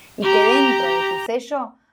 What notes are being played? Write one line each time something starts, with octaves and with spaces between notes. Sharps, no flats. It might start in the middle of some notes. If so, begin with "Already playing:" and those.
G4 A#5